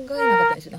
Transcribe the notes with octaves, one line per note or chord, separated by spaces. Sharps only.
A#4